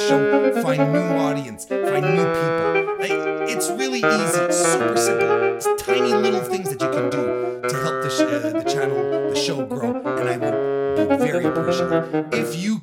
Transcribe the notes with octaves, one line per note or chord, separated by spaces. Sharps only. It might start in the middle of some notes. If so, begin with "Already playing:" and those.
Already playing: G#3
C#4
C#4
C4
A#3
C4
A3 C#4
D4
C#4
G3 C4
F4
G3
F#4
F#3 G4
E3
G#4
G4
G#4
G4
D#3 G4
G4
G4
F#4
F4
G4
G4
D#3 G4
F#4
E3
F4
F3 E4
F3 D#4
F4
E3
F#4
A#2 E4
A#2 F4
G4
G4
G#4
G4
G#4
B2 G4
G#4
G#4
G4
F#4
F#4
G4
C3 E4
D4
B2
C#4
B2 D4
E4
F4
B2
C3
D#4
D4
D#4
E4
C#3 F4
G4
F#4
E4
D#4
D4
C#4
C4
B3
A#3
B3
C4
C3 D4
E4
B2
F4
D3 E4
C#3
D#4
C#4
B3
F3
C3 D#3
E3
F3
F3
E3
D#3
B2
A#2 D#3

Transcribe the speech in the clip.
show find new audience, find new people. It's really easy, super simple, tiny little things that you can do to help the sh- uh, the channel, the show grow, and I would be very appreciative if you